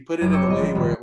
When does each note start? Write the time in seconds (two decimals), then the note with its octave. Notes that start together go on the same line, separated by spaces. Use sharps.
0.21 F#1 F#2 F6 D7
0.33 G5 G#5 A#5 C#6 D6 E6
0.47 G1 D#5
0.59 F3 G#3
0.75 D#1 C2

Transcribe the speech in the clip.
put it in a way where it